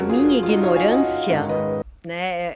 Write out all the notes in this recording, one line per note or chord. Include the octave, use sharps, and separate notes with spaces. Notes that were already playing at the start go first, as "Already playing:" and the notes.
Already playing: F2 C#3 G#3 C#4 F#4 A#4
F4 G#4
F4
D#4 F#4
C#5 F5
F5 G#5
D#5 F#5
G#2 D#3 G#3 C#4
B4 D#5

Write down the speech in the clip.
minha ignorância, né,